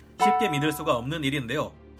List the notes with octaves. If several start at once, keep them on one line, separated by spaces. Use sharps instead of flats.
A4 F#5 B5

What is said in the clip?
쉽게 믿을 수가 없는 일인데요.